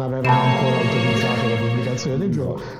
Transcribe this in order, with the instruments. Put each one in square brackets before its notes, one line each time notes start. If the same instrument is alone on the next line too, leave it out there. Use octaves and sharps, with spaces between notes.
[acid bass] C3 [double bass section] F3 A3 [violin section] A#3 C#5 [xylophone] A5 B5 E7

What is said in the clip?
avevano ancora autorizzato la pubblicazione del gioco,